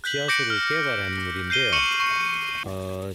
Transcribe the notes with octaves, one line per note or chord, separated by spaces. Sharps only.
F#6 G6 B6 F#7
D6 G6 A#6 C#7 D7 F#7
F6
G6 C7 D#7 G7
C#6 C#7 D#7 E7 F#7 G7
C#6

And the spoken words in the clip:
지하수를 개발한 물인데요. 어,